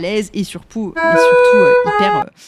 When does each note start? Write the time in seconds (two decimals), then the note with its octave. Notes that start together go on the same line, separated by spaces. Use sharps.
0.96 E4
1.14 B4
1.86 G#4